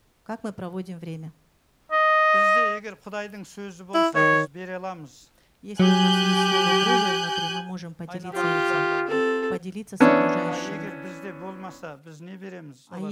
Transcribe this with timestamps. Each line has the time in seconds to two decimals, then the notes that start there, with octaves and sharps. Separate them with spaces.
1.92 D#5
3.94 E4
4.15 D#3 C#5
5.79 F#3 G4 G#5 F#6 G6
8.32 F4 G4
9.07 C4 A4
10.00 E3 B3 C#4 D4 E4